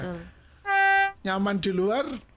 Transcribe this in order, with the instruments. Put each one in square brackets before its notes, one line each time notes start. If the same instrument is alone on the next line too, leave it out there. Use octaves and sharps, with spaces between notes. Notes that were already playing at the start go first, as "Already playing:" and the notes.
[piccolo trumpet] G4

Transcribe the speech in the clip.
Betul. Nyaman di luar,